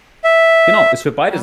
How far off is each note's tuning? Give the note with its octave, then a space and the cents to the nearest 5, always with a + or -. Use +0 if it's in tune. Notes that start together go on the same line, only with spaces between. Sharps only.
E5 -5